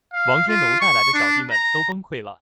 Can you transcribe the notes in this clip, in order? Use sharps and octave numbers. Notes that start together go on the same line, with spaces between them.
F5
F4
C#6
D4
A#5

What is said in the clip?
王天龙带来的小弟们都崩溃了。